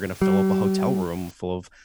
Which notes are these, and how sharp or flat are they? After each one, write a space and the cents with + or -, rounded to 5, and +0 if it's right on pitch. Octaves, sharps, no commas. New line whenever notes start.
G3 -40